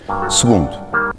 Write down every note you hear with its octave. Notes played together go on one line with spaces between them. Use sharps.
G2 F#3 A#3
F#4 A4
G5
D5 F#5
D#3 G3 A#3